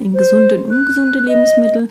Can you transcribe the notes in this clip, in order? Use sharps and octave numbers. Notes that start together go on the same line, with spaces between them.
C5
F#6
D#5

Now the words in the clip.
in gesunde und ungesunde Lebensmittel.